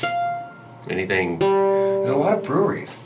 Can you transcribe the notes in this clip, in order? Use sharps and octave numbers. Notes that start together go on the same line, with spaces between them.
F5
G3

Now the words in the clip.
anything? There's a lot of breweries.